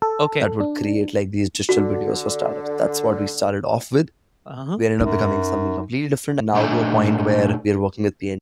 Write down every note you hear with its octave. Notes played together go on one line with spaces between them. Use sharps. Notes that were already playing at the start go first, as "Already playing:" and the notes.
A4
D4
D3 F#4
F#2 D#4
A#2 A3 D4 D#4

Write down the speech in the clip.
Okay. that would create like these digital videos for startups. That's what we started off with Uh-huh. we ended up becoming something completely different and now to a point where we're working with PN.